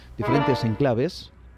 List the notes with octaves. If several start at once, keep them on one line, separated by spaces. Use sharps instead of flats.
G#3
E4
A#3
D4